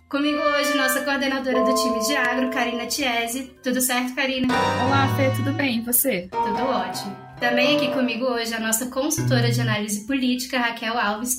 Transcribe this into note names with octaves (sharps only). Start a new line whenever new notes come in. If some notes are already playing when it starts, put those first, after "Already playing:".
D5
A4 E5 C6
G2 D#3 F#3 B3 C4 A#5
A2 F#4
B2 A#3 A#4
A2 B3 E4 A#4 F#5 A5
C3
E3 D5
A2 D#3 B3
G3 A#3
B2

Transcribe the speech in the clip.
Comigo hoje, nossa coordenadora do time de agro, Karina Tiese. Tudo certo, Karina? Olá, Fê, tudo bem? E você? Tudo ótimo. Também aqui comigo hoje a nossa consultora de análise política, Raquel Alves.